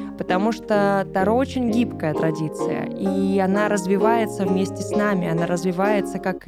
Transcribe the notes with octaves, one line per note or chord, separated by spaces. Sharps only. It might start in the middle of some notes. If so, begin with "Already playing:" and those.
Already playing: G#3 C#4 G4 C#5
G3 A#3 D#4 A#4
D#3 G3 A#3
F2 C#3 F3 C4
G2 D#3 G#3 C4 F4
G3 A#3 D#4 G#4 C5
D#3 A#3 C#4 F4 C5
G2 G3 C#4 G4
F3 G#3 D#4 A#4
A#2 G#3 C#4 F4
G#2 G3 C#4 G#4 D#5
F3 G#3 C#4 F4 G#4
G3 C#4 G4 C5 D#5
G3 C#4 F4 G#4 C#5